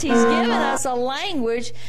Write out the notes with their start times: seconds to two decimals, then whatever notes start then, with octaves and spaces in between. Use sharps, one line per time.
0.09 A#3 F4 C5 F#5
0.48 D#4 F#4 C5 F5